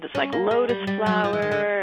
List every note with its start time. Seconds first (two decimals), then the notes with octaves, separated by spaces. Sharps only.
0.15 C#4
0.33 A#3
0.51 G#3
0.69 G3
0.87 G3
1.06 F#3
1.24 F3
1.33 E3
1.42 D#3
1.52 D3